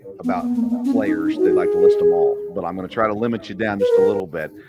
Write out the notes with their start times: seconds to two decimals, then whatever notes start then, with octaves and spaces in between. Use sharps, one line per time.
0.24 B3
0.40 B3
0.55 A#3
0.69 B3
0.85 C#4
1.06 D#4
1.25 D#4
1.38 F#4
1.47 G#4
3.80 B4
3.90 A#4